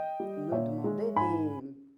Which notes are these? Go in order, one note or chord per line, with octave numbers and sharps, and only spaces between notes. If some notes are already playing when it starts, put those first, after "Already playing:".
Already playing: D#5 G5
G3
A#2 C#5 E5
G#3
G#2 G#5 B5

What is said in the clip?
me demandaient des